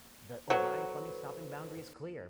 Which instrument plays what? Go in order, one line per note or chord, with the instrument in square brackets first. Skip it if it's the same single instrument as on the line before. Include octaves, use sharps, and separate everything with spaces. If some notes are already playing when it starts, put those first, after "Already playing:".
[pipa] F#3 [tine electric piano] A4 B4 C5